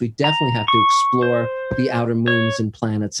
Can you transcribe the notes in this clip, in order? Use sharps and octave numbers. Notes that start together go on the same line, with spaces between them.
A#5
C#6
C5
C#5